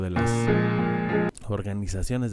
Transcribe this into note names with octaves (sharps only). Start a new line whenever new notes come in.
A#2
F3 G#3
A#2
F3 G#3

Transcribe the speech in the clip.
de las organizaciones,